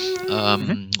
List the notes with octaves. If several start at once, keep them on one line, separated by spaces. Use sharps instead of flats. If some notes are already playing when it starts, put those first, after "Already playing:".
Already playing: F#4